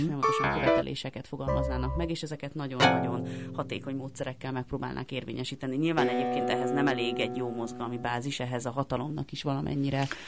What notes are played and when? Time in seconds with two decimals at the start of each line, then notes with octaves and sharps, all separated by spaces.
0.23 A4 C#6 D6
0.44 C#2 C#3
0.66 E4 B4 D5 E5
1.47 C2 C5 D5 B5
2.80 A2 C3 F3 D5 F#5 G#5
5.97 B2 D5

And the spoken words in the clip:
és folyamatosan követeléseket fogalmaznának meg, és ezeket nagyon-nagyon hatékony módszerekkel megpróbálnák érvényesíteni. Nyilván egyébként ehhez nem elég egy jó mozgalmi bázis, ehhez a hatalomnak is valamennyire